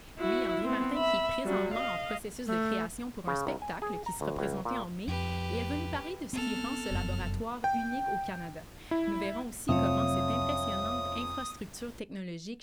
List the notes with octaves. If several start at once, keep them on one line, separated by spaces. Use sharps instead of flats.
E4 F#4
B3 C4
E5 B5
F#3 G3
D#5 F5
A3
C#3
C2
G#5
G#4
A#5
D2
C#2
A#2
F2 G4 B4
B3 C4 A4 F6
F1 F#2
G5
E4
F2 C3 F#3 A3 C#5 E5 F5 D#6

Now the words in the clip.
Oui, André Martin qui est présentement en processus de création pour un spectacle qui sera présenté en mai et elle va nous parler de ce qui rend ce laboratoire unique au Canada. Nous verrons aussi comment cette impressionnante infrastructure technologique